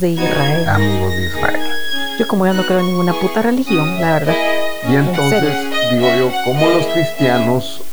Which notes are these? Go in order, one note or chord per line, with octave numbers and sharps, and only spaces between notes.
B3 D#4 F#4 G#6
A#3 D#4 G#4 A#6
A#6
A#3 D#4 G#4
G#6
C#4 G#4
B3 D#4 F#4 F#6
C#6
B3 E4 G#4
C#4 F#4 D#6
E5
A#3 E4 G#4 D#5
C#4 F#4
F#5
C#4 G#4
D#5
C#4 F#4 E5
F#5
A#3 E4 G#4 D#5
E5
C#4 E4 G#4 E5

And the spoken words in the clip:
de Israel. Amigos de Israel. Yo como ya no creo en ninguna puta religión, la verdad. Y entonces digo yo, ¿cómo los cristianos